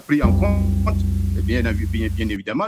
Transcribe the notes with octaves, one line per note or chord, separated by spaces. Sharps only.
B1 F2 G3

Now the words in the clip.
pris en compte, eh bien, bien, bien évidemment,